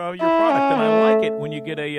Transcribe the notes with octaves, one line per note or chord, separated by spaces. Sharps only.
E4
C#4
A3